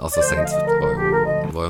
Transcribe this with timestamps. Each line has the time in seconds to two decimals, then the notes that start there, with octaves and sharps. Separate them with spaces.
0.12 D5
0.21 D2 D3 F3 C5
0.36 D#5
0.43 F5
0.51 D#5
0.65 A#4
0.80 A#4
0.95 G4
1.10 A#4
1.25 D#5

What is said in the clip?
altså, Saints var jo, var